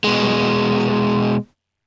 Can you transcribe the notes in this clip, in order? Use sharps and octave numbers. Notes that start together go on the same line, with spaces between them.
B2 G#3